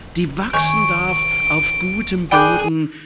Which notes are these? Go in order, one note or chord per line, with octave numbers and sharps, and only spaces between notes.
D#3 C#5 G#5 D7
G#4 D5 G5 B5 D6 F#6